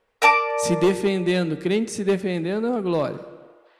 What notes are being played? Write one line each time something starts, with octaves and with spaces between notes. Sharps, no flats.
A#4 D5 A5 D6